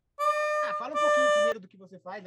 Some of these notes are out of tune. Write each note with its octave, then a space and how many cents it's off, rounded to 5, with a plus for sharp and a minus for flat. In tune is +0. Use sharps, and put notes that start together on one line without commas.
D5 +45
D5 +20